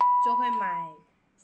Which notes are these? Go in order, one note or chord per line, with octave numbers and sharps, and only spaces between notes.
B5